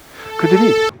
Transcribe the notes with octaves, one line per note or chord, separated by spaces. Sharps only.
A4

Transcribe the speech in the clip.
그들이